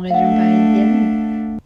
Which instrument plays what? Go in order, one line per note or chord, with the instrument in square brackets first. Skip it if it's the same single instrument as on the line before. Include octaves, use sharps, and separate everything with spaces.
[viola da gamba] A3 D4 [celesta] F5 F#5